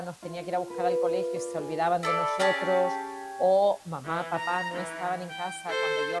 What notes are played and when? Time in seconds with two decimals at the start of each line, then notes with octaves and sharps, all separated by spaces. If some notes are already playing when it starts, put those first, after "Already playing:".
0.23 F4
0.70 B4
1.11 F5
1.36 D5
1.59 G#4
2.03 E4 A4 D5
2.40 C#4 G4 G#4 A5
4.05 E3
4.36 A#5
4.74 E3
5.29 G5
5.68 A4 C5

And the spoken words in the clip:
nos tenía que ir a buscar al colegio y se olvidaban de nosotros, o mamá, papá no estaban en casa cuando yo